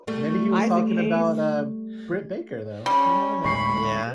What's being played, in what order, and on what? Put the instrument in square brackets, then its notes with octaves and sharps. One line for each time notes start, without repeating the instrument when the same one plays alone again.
[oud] G3 A3
[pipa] G3 [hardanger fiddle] C#4
[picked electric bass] D2 A2 G#3 [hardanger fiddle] B5 [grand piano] C#6 C7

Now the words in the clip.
Maybe he was Isaac talking Hayes. about uh, Britt Baker, though. You never know. Yeah.